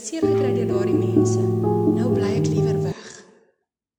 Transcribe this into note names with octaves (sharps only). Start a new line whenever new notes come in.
A2 G4
F3
F3 F#4
A2
A2 F#4
F3
F3 G#4
A2
G2 G4
D#3
D#3 G4